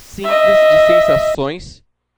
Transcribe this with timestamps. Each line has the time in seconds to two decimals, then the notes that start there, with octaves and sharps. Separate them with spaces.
0.24 D#5 E5